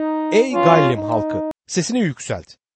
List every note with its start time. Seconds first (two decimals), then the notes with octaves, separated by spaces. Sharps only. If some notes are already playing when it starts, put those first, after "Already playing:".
Already playing: D#4
0.52 F#2 F3 B3 C#4 F4
0.94 D#4